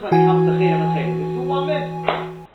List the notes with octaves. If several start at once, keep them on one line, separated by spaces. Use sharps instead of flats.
E3 F#4 G#5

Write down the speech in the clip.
when it comes to Chayim and Chayim. It's all one min.